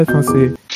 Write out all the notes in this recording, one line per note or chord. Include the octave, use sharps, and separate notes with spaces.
B2 G6
E2 D6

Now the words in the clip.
Enfin, c'est...